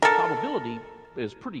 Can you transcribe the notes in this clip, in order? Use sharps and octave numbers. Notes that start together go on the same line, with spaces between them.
A4 A#4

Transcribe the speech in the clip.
the probability is pretty